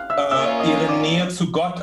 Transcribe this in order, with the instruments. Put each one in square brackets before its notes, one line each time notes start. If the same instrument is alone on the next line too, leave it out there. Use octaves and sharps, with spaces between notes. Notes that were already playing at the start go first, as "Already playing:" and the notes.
Already playing: [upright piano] F5 F6 F#6
E5 E6
[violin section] A#3 C#4 F4 [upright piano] E5 E6
[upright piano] D#5 D#6
D5 D6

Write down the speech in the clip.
äh, ihre Nähe zu Gott.